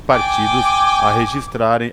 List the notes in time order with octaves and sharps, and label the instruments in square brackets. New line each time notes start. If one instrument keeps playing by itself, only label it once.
[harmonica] G5 G#5 [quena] D6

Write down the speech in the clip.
partidos a registrarem